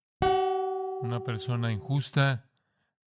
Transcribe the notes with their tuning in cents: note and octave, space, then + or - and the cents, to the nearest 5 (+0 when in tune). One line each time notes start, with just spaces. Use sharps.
G4 -45 F#5 +0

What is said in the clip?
Una persona injusta